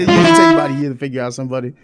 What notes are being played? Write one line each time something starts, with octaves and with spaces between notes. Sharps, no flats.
F4
F3
E4